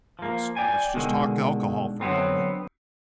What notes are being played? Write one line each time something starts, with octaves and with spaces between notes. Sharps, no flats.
F3 A#3
D5 G5 G#5
B2 D3 D#3 G#3
D3 F#3 B3 C4